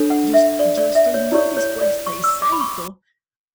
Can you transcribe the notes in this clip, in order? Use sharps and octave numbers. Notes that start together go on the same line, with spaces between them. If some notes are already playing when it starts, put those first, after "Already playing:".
Already playing: D4 A4 C#5
F#5
E5
D5
D5
E5
C#5
E4 G4 C#5 D5
C#5
D5
C#6
E6
D6
B5
C#6